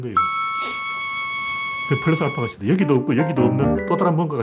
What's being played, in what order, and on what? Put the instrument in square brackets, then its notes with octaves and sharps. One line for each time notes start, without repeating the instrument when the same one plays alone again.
[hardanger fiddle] C#6 [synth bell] E6
[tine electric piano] D4
C5 F5 A5 A#5
G#2 G3 C4 D#4
D#2 A#3 D4 G4 D5
G3 G#4 B4 B6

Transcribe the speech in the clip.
거예요. 플러스 알파가 있어야 돼. 여기도 없고 여기도 없는 또 다른 뭔가가